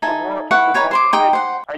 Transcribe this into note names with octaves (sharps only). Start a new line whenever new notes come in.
D#4 A4 E5 G#5
E4 B4 F#5 C#6
D#4 B4 C#5 G5
C5 C6 D6
D#4 G5 D#6
C5 F#5